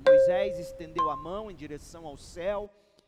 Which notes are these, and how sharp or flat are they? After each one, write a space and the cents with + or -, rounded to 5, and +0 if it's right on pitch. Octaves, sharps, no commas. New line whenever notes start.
C5 +35
C6 +15